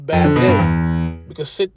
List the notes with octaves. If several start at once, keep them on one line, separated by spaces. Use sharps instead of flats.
F2
D3
B2
G2
E2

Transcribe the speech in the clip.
bad day, we could sit